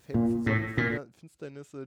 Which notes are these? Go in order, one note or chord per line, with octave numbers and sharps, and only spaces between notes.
A#2
A2
A#2